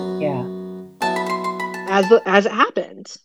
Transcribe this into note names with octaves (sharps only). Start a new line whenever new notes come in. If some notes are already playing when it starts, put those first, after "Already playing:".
Already playing: F#2 F#3 B3
B2 F#3 B3 E4 A5
B5
B5
C6
C6
B5
A5
B5
A5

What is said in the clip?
Yeah. As as it happened.